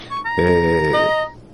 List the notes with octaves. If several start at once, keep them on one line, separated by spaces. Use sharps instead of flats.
C#6
A#5
D#5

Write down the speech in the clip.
eh,